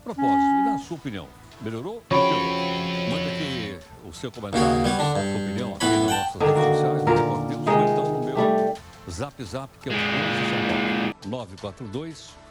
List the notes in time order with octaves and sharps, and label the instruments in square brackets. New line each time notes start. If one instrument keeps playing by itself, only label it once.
[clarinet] C#4
[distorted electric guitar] F2 G5 [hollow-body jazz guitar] C#3 F3 F#4 [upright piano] C#5 [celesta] B5 C#6
[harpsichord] D#2 C#3 F#4 C#5
G3 B3 C#5
D3 D4
G2
A2 E3 B3 B4 C#5 B5
F#5 G5 A5
[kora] D3 D#3 D4 D#4
A#3 F#4
A#2 A#4 F5
C3 D#3 G#3 D#4
G3 A3 G4
[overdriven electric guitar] A#2 G#3